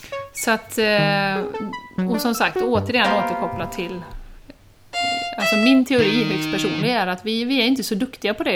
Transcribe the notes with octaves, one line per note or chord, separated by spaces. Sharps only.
C#5
C#7
D#3
G#4
A4
B5
F#3
D4
E6
F#4
G2
A#3 B3 G4 C5 F5
F5
E5
D#3 D#4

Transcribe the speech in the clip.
Så att, eh, och som sagt, återigen återkoppla till Alltså min teori, högst personlig, är att vi, vi är inte så duktiga på det